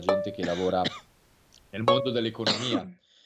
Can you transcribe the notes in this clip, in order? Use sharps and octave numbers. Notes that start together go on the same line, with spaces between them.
D5
C#5